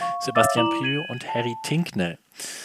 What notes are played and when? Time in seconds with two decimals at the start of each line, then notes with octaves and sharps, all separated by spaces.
0.01 F5 C#6
0.35 C#5 E5 F5 D6 E6 A6
0.57 E4 D5 A#5 D6 E7 F#7
0.83 G#6 D#7 F#7
1.28 A5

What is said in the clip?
Sebastian Prieu und Harry Tinknell.